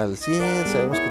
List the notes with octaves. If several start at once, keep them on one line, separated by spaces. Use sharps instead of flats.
D#5
D4 A#4 D5 F#5
G3 B3 G#4
E4 C#5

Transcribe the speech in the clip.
al 100, sabemos que